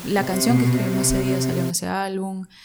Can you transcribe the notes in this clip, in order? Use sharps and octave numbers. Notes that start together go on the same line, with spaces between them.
C3
B2
C3